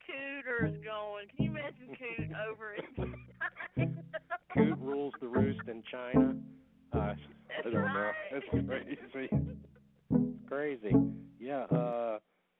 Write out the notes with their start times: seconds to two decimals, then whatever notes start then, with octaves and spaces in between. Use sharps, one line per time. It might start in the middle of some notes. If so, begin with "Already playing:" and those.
0.59 G1 F#2 D#3 G#3
1.39 C2 C3 D#3 G#3
2.18 A1 G#2 D#3
2.97 C#2 B2 F#3
3.77 C#2 C3 E3
4.55 F2 C#3 F#3 A3
5.35 A#1 G#2 F3 A3
6.14 D#2 D3 F3 A3 C4
6.94 D#2 D3 F#3 A3
7.73 G#2 D#3 G3
8.52 E2 B2 G3 A#3 C#4
9.32 D#2 C#3 E3 G#3
10.10 C#2 C3 E3 G#3 B3
10.90 C2 C3 F3 A3 C#4
11.71 C#3 E3 G3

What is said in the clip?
Cooter is going. Can you imagine Coot over in Coot rules the roost in China. Uh, I That's don't know. right. That's crazy. It's crazy. Yeah, uh